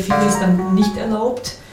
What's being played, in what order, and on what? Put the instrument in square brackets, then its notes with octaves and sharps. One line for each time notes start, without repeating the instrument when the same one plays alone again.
[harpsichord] D3 [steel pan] F5
[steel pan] A#5
F#4
G#5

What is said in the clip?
vieles dann nicht erlaubt,